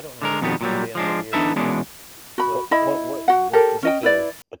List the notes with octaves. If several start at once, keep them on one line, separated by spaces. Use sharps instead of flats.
D3 G#3 A#4
F2 B2 D#3 G3 B3
A#2 F#3 G3
F3 G#3 D4
E2 D4 D#4 A4 B4 E5
E2 B2 G#3 C#4 D4
F#4 B5
E4 D#5 B5
F#4 F#5
G4 A4 A#4
C#4 D#5 G5
E4 B4 D5